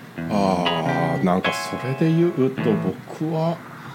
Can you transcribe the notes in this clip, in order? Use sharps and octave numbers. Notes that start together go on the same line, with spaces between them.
E2
G#4 A#5 B5
C#3 G4
C#5 E5 F#5 G#5 C6
D2 A2 E3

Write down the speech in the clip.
あーなんかそれで言うと僕は